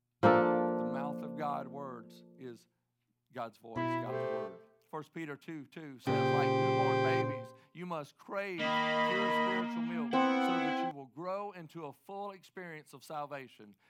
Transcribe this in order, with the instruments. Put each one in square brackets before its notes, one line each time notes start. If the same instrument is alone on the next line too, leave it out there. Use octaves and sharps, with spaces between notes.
[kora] F3 A#3 D4 A4
[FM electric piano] B2 [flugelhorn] E4 [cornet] B5
[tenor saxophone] A3 [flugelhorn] G4 [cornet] C5
[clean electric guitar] A#2 C#3 [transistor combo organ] G4 [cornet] C5
[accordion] D#3 D#5 B5 [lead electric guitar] A#3
[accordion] B3 F#5 [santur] C4 [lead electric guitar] E4